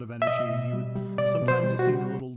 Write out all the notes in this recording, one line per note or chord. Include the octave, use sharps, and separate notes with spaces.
E5
B2 D#5
B2
G3
G3
B2 D5
B2
C5
G3
F#4
G3